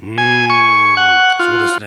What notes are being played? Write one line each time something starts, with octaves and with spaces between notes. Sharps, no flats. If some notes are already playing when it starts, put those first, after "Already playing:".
G#5
C#6
F#5
F4